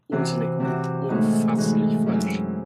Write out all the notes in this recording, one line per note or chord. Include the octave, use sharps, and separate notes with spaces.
C3 E3 C4 F#4
C3 E3 C4 F#4
A2 E3 G#3 D#4 F#4
A2 E3 G#3 D#4 F#4
F#2 E3 G#3 C4 E4